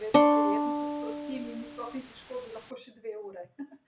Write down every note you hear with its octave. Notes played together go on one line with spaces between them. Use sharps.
D4 C6 C#6